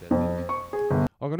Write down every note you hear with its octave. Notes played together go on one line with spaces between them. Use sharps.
F2
C#6
G#4
G1